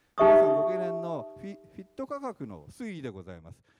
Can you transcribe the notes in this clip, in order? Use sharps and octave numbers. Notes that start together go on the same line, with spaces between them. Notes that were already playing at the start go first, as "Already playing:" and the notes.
D#4 G4 E5 C#6 D#6